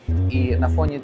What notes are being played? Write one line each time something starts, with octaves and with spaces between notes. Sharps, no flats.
E2
F#2
F#2
E2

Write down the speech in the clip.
І на фоні